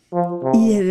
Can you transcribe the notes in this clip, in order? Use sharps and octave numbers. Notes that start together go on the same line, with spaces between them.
F3
C3